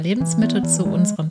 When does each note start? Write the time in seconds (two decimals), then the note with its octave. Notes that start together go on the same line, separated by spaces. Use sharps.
0.20 E3
0.42 B3
0.63 E3
0.85 G#3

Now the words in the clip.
Lebensmitte zu unseren